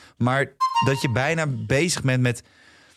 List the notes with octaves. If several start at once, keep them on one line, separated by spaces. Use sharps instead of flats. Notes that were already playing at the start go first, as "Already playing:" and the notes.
C6
A#5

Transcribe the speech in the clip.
Maar dat je bijna bezig bent met...